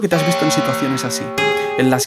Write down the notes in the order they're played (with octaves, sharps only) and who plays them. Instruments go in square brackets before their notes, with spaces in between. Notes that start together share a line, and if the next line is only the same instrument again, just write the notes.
[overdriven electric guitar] G4 C#5
[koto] G#4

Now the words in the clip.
que te has visto en situaciones así, en las